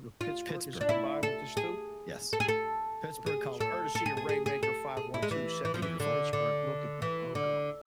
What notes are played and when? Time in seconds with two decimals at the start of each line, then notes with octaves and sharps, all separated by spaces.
0.21 F4
0.81 D4
0.89 E4
1.23 A4
1.57 G#4
2.33 A4
2.40 G#4
2.48 A4
3.26 G#4
3.60 A4
3.95 A4
4.06 G#4
4.17 G#4
4.29 G#4
4.46 G#4
4.63 A4
4.97 G#4
5.14 E4
5.23 G#3
5.31 E3
5.65 E3
5.74 F3
5.82 E3
6.00 D3
6.33 D3
7.02 E3
7.35 D3